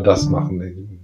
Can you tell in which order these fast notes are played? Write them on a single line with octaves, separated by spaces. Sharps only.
D4 D3 F3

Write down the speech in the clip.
das machen.